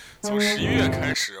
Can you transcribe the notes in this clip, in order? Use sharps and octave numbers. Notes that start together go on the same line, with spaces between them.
G#3
G#1 F2 C3